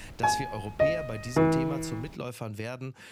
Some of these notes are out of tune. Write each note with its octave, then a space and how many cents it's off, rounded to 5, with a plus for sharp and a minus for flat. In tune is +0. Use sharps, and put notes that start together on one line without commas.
G#5 +25
D#5 +5
E3 -35